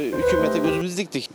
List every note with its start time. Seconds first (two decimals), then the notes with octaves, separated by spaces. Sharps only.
0.13 D#3 C5
0.22 B4
0.29 C5
0.39 A3 D#4 G4
0.64 D#3 G4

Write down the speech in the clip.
hükümete gözümüzü diktik.